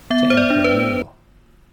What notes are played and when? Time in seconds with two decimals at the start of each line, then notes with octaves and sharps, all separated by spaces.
0.10 B3 E5
0.30 C5
0.37 D5
0.50 D4
0.64 B4